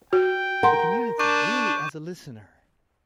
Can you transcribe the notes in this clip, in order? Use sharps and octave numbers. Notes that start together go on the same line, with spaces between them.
F#4 G5
A#4 F#5 C6
D4 C#6 D6 G6